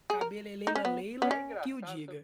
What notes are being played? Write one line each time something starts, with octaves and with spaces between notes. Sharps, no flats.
G#4
A#4
D#4
C#4
B3
B3
C#4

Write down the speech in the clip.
Cabelo é Leila Leila é que o diga.